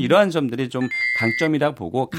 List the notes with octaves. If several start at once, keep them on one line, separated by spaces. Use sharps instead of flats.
A6
C7
B6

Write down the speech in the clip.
이러한 점들이 좀 강점이라고 보고 네.